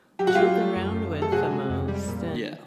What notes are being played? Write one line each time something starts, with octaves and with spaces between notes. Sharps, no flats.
F#3 G4
F#4
F#3 F4 G4
A3
F#2
F#2
D#3
A4
C3 F#4 G#4
G#3
F2
G3
A#2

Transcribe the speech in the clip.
joke around with the most? And Yeah.